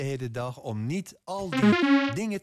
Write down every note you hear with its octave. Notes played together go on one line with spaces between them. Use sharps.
C4
G#3
F4
C#4